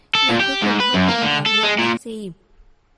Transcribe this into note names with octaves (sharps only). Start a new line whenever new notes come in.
A4
A#2
G4
G#2
B4
F#2
A#3
D3
A4
G#3
A#2